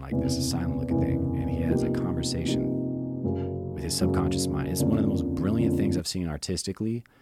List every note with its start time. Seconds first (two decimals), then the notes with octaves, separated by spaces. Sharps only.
0.11 F#1 E2 C3 E3
0.90 F#1 E2 C3 E3
1.67 C3 F3 A#3 D#4 G4
2.45 C3 F3 A#3 D#4 G4
3.23 F#1 F#2 C#3 F#3
4.01 F#1 F#2 C#3 F#3
4.79 F2 D3 F3 A#3 C#4
5.57 F2 D3 F3 A#3 C#4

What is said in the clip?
like this asylum looking thing, and he has a conversation with his subconscious mind. It's one of the most brilliant things I've seen artistically